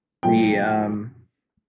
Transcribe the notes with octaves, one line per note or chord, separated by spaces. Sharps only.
C2 A#2 F3 A3 G5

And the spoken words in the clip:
the um,